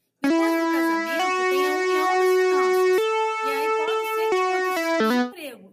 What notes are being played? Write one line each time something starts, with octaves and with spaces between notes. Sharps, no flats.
C#4
E4
F#4
A4
A4
F#4
E4
A3
B3